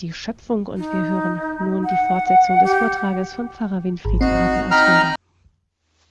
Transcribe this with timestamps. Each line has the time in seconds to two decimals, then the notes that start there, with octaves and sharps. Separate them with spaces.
0.77 D#4
1.84 F#5
2.64 G4
4.05 G#1
4.21 C4 D#4 F#4
4.71 D#4 G5 A#5 B5 F6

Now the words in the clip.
die Schöpfung und wir hören nun die Fortsetzung des Vortrages von Pfarrer Winfried Abel aus Fulda.